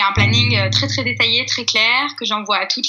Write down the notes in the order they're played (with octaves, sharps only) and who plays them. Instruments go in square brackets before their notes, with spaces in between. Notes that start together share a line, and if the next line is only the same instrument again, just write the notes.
[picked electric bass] G#2 B2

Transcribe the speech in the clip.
un planning très très détaillé, très clair que j'envoie à toute